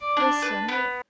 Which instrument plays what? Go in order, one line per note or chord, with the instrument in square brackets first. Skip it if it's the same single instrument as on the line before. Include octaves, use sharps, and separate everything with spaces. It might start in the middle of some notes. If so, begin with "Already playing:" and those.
Already playing: [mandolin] D5
D4
B4
B3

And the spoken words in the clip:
月初に